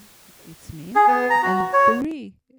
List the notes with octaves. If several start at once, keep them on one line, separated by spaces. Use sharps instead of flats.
G#4
B3
A#5
F#4
C#5